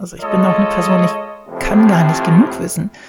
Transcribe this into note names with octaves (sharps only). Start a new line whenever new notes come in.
G#3 F4 A4 C#5 D#5
F2 A2 C3